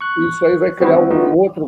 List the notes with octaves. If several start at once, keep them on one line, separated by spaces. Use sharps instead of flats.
C#6 F#6
D#3 G3 B3 C4 F#4
A3 B3 D#4 F4 F#4